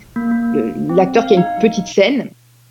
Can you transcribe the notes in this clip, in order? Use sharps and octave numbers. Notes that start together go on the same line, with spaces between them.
A#3
A#3
C4
F5
D#4